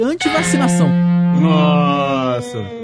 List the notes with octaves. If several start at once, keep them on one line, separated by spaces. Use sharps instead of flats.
G#4 F#5
F3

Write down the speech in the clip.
antivacinação. Nossa.